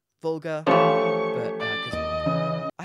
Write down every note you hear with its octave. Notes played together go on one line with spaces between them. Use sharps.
E3 F3 A3 C#4 G4 C#6
D5
D#2 D#5
C#3 E3